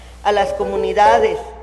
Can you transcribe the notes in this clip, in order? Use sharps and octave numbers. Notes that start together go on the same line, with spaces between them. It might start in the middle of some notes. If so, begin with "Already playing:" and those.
C#5
D5
B4
A4
C#5
B4
A4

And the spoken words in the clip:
a las comunidades,